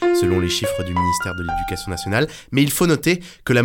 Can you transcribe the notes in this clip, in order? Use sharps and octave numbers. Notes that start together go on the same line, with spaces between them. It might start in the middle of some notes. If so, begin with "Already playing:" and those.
F4
C#5
B5
F6
G5